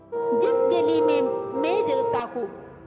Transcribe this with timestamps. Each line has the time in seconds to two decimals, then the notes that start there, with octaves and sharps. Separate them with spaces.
0.12 A2 A#4
0.40 F3 C4
0.69 A2
0.97 F3 C4
1.25 A2 G4
1.54 F3 C4 A#4
1.82 A2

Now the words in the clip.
जिस गली में मैं रहता हूँ,